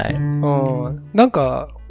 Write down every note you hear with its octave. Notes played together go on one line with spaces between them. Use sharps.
D3